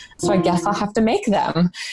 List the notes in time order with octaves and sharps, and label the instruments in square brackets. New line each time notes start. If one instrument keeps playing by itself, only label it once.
[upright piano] E3 [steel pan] F4